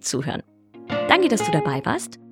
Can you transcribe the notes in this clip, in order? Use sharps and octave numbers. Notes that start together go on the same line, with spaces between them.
F3 D4
G#4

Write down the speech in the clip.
Zuhören. Danke, dass du dabei warst.